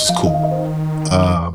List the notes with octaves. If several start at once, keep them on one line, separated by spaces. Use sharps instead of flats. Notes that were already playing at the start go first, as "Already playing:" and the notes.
Already playing: D#5
F3 F5
D#3 D#5
F5
D#5
C5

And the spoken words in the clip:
was cool uh